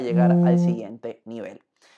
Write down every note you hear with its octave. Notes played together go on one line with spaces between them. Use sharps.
F3